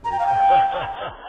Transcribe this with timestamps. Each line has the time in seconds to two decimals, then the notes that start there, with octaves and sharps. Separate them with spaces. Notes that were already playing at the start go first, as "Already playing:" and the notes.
0.04 A#5
0.12 G5
0.19 F5
0.27 G5